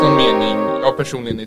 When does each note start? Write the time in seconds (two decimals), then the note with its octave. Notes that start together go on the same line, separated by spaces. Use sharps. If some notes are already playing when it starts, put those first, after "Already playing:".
Already playing: C4 D#4 G4 A#4 C#5